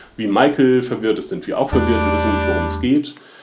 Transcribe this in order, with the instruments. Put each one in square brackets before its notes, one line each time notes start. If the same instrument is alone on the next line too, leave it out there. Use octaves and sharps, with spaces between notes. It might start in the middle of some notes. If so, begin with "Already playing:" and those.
[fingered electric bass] E2 A3 [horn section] G3 D4